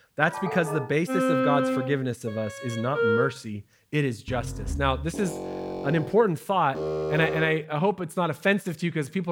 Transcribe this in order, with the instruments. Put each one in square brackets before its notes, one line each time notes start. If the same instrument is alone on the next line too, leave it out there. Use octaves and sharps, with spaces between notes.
[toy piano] F4 B4 D5
F4 C#5 D5 G5 A5 D6
A4 F5 F#5 G#5
D#4 G#4 D#5 A#5
[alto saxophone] C4
C#5
A#4
[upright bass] F#1 C3
D2 C#4
[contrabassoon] F#1
D#2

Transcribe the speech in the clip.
That's because the basis of God's forgiveness of us is not mercy, it is justice. Now, this is an important thought and I, and I, hope it's not offensive to you because people